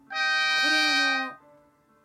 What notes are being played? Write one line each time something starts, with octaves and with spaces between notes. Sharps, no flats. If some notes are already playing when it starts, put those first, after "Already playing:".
D#5 G5